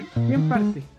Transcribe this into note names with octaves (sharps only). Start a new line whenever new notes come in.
A#2
D#3
G#3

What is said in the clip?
¿Quién parte?